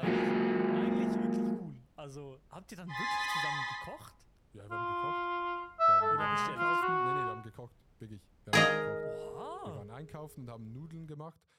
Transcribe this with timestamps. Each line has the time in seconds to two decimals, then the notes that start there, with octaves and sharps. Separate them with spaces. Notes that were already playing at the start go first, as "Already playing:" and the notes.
0.03 F#3 G#3 A#3 F4 F#4 G#4
2.92 G#5 B5 C6 D#6 A6 B6
4.71 F4
5.80 E5
6.01 A4
6.19 G#3
6.58 F4
6.82 F#4
8.53 G#4 A#4 D#5